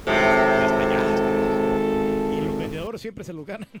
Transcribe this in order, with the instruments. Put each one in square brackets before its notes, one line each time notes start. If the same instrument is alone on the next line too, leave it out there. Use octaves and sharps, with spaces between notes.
[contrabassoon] G#1 [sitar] A2 C3 [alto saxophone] A4